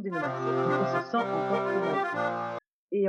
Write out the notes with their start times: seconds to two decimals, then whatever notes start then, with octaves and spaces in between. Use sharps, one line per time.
0.12 F4
0.21 C3 F3 D4
0.33 C4
0.45 A#3
0.57 C4
0.69 D4
0.93 F4
1.17 G3 A#4
1.21 C3
1.53 A#4
1.65 F4
1.81 A#4
1.92 G4
2.02 F4
2.13 A#2 F3 D4